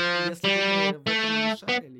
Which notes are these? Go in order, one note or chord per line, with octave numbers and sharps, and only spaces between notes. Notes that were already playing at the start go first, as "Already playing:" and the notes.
Already playing: F3
G3
A3
B3